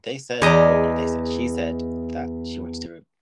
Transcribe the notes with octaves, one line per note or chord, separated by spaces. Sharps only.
E2 G#4 D5 D#5 A#5